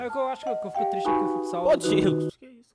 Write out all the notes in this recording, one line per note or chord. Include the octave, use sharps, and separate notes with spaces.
A5 F6
D#5 F#5
G4 F5 G5
D#4 F#4 B4 G#5 B5 C#6
D#3 D#4 F4 F#4 B4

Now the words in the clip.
É o que eu acho que eu, que eu fico triste é que o futsal. pô, não... que isso?